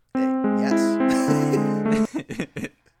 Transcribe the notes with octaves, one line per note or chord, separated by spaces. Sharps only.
C4
G#3
E4
C4
D3
G#3
A3